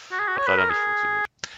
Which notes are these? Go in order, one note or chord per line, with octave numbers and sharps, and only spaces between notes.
F#4
G#4
F#4
C#5
B4
A#4
G#4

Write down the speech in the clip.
Hat leider nicht funktioniert.